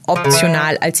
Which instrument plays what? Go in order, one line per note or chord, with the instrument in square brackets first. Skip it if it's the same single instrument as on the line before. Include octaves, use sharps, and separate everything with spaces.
[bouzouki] F3
C#3
E3